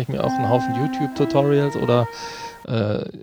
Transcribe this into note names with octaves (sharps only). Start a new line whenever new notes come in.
C4
E4
A#4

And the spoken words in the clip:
ich mir auch einen Haufen YouTube-Tutorials oder äh,